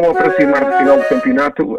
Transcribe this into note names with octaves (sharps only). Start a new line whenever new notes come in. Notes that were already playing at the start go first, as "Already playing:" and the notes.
F#4
C#5
C#4
C#4
F#4
C#5
D#5